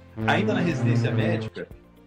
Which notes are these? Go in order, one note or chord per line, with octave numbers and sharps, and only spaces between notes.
A2
C3
A#2
A2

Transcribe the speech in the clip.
Ainda na residência médica,